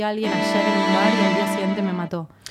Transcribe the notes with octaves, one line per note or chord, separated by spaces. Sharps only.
G3 A3 D4 E4